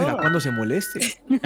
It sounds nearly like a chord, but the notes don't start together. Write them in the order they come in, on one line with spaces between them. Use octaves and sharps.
E6 A#6 F#6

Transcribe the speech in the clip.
será cuando se moleste?